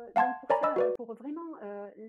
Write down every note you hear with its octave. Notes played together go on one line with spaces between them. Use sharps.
F5 F#5 A5 C6 G#6
A#4 C#5 D5 G#5 A#5 B5
D5 D#5 B5 E6
F#4 B4 D5